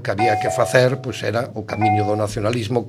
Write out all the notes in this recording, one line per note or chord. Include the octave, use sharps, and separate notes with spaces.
F#5 A5
E5 G#5
G#5
F#5 A5